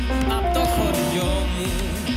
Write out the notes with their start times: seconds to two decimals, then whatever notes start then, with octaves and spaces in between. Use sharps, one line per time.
0.10 C4
0.26 G4
0.44 F4
0.55 E4
0.59 F4
0.76 E2 D3 F3 E4
0.93 D4
1.26 D4